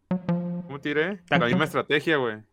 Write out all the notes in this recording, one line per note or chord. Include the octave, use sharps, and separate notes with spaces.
F#3
F3
F3
F#3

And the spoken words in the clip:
¿cómo te diré? La misma estrategia, güey.